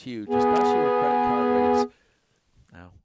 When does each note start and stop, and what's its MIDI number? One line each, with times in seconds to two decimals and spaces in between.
0.29 1.81 59
0.29 1.81 68